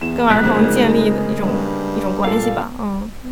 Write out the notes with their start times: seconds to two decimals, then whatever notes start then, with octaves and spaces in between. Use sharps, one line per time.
0.01 E2 E7
0.30 C#2 B2 G#3 F#6 B6
0.43 F1 C#3 A#3 C5
1.43 G2
2.24 A#2 A4 F5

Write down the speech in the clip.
跟儿童建立的一种一种关系吧，嗯。